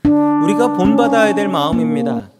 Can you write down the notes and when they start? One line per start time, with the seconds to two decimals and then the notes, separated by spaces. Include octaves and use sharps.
0.05 D4
0.85 C#4
1.73 A#3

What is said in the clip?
우리가 본받아야 될 마음입니다.